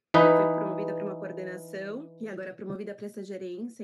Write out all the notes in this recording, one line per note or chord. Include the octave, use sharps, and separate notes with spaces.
E3 D#4 B4